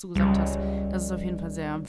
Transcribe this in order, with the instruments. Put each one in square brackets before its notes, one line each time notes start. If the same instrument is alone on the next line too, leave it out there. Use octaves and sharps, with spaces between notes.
[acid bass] C#2 [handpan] G3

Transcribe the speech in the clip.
du gesagt hast, das ist auf jeden Fall sehr